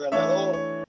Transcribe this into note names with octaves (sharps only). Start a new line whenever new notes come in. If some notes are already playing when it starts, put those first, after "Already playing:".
E3 A3 D4 C#5 E5
C#5